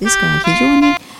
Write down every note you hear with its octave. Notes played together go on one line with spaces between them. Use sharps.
G4
F4
F4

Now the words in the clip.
ですから非常に